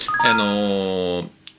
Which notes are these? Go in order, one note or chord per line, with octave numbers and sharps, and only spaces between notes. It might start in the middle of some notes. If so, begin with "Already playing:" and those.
D#6
G#6
A#5
F6
D#7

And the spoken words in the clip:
あのー、